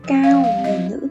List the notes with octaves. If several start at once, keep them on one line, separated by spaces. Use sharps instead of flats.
F3
F5
F3
F5
C4
D#5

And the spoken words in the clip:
cao, người nữ